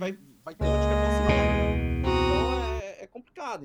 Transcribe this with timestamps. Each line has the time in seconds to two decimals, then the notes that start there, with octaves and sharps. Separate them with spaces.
0.61 C#2 G#3 A#3 D#5
1.29 E2 B2
2.03 C4 F#4 A#5 D#6